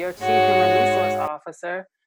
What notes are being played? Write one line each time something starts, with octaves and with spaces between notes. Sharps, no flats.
G#2 G#3 F#4 C#5